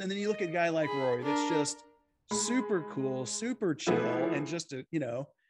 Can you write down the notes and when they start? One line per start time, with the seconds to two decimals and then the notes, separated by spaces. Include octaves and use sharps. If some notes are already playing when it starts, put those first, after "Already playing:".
0.21 D#5
0.83 G#4 B5
1.23 D4 A#4
2.31 G#3 B5
3.87 E3 F3 G#3 A3 B3 E4